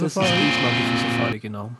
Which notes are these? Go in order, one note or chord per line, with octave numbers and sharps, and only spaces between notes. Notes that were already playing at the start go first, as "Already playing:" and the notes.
A#2 C4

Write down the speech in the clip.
Das Safari? ist Grease Monkey für Safari, genau.